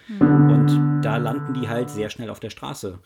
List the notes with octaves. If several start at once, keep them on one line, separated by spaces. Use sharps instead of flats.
D3 B3